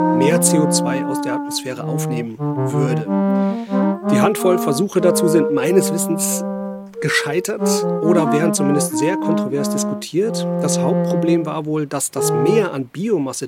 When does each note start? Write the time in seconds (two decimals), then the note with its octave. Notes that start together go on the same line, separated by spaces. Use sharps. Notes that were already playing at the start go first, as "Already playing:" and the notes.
Already playing: F3 D#4
0.29 A#3
0.37 C4
0.44 D4
1.74 D#3
2.39 D3 D4
2.56 C3
2.72 D3
2.88 D#3
3.04 G3 D4
3.26 C4
3.47 A#3
3.69 G3 C4
3.82 D#4
3.91 F4
4.01 G#3 G4
4.13 G#4
4.34 A#3
4.99 G#3 A#4
5.64 G3
6.30 C5
6.94 A#4
7.59 G3 G#4
7.81 F3
8.03 G#3
8.15 D#4
8.24 A#3 F4
8.41 G#3
8.57 G3 G4
8.73 F3
8.90 D#4
9.22 G#3
9.48 D#4
9.54 G#3 F4
10.19 F3 G4
12.15 D#3 G#4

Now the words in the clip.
mehr CO2 aus der Atmosphäre aufnehmen würde. Die Handvoll Versuche dazu sind meines Wissens gescheitert oder werden zumindest sehr kontrovers diskutiert. Das Hauptproblem war wohl, dass das Meer an Biomasse